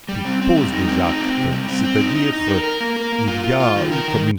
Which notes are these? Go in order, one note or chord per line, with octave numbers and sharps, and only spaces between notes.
G3
C4
C4
G3
D#4
C4
D#4
C4
C3
G3
C4
C4
D#4
D#4
D#4
A#4
A#4
A#3
A#4
A#3
F4
F4
F4
D#3
A#4
D#3